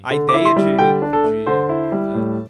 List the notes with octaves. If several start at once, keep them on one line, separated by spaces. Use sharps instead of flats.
D3
D6
E4
C6
G3
D3 G5
D4
A4
A3
D3 C5
E4
G3
A2